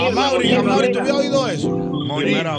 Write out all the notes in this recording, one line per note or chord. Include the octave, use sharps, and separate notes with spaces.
F2
C3 F3 G#3 B3
G3
B3 D#4
D3
F3 C4 G4 B4
D3
G#3 C4 G4 B4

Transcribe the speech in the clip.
oigo- A Mauri, a Mollirna, Mauri, ¿tú habías oído eso? Mollirna. Primera